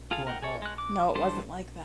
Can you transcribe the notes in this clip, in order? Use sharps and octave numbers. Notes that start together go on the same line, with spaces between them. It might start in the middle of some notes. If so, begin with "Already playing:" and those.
F4 G#4 A4 F5
A#4 F#5 G5
G#4 A4 C#5
G#3 F#6
D6
E3 G3 D4 A4 C5